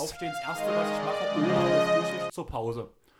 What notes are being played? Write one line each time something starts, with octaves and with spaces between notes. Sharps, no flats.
F5
D#3 G#3 D#5
D5
C#3 F3 G#3 D#5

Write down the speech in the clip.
Aufstehen das Erste, was ich mache, oder in der Frühschicht zur Pause.